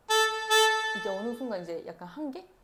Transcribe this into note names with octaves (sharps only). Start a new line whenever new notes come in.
A4
A4